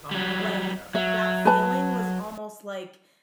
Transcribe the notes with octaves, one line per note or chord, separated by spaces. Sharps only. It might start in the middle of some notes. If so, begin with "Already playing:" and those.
F#3 G3
F#3 E5
B4 A5